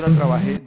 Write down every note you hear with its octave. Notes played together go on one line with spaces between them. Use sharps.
E3
D3
E3
G3